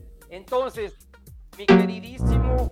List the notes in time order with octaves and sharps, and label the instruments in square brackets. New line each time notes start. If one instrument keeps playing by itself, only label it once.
[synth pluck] F#3 A#3 G4
[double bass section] B1 A#2